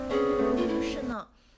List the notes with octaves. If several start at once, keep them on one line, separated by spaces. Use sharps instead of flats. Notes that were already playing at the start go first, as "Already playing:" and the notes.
Already playing: C4 D4
B3 C#4 G#4
A3 B3
F4
E4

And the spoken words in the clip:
嗯，是呢。